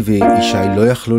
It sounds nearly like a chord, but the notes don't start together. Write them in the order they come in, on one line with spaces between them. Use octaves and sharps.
A#3 F4 D4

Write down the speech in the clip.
וישי לא יכלו